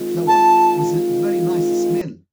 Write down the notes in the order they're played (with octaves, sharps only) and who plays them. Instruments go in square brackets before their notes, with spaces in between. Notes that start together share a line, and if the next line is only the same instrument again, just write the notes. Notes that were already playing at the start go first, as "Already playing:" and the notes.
Already playing: [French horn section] D#3 G#3 C4 F4
[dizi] A5